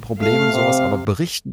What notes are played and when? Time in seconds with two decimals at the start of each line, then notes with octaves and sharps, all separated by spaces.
0.19 A3 F5
0.52 C3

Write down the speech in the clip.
Problemen sowas aber berichten,